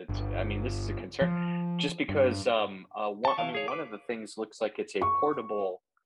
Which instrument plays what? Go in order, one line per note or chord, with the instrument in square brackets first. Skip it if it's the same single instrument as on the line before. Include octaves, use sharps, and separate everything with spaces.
[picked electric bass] G1
F3
G2
[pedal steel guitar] A5 C#6
E3 F5
G#4 C#5
B4 D6
[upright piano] C#6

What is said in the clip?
It's, I mean, this is a concern, just because um, uh, one. I mean, one of the things looks like it's a portable.